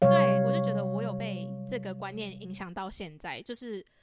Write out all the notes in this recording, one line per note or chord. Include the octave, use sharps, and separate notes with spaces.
C3 F#3 G3 C#5 F5